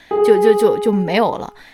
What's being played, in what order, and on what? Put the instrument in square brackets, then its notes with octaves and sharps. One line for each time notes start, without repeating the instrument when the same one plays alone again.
[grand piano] G#4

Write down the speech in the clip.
就就就就没有了。